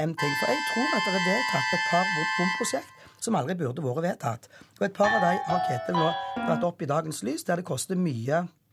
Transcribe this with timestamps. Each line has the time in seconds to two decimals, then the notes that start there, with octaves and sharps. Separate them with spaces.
0.18 A5 B5 C6 G6
5.04 G5 G#5 C#6 A6 A#6
5.50 E5 F#5
5.95 C#5 G5 B5
6.36 A#3